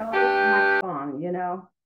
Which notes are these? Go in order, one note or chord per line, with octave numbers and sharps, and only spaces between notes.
A3 D4 G4 B4